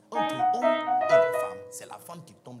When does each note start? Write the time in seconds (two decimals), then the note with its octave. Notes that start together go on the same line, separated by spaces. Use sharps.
0.15 D#4 G#5
0.39 F#5
0.62 D#4 E5
0.87 F#5
1.01 D#5
1.10 B4 E5
1.33 D#5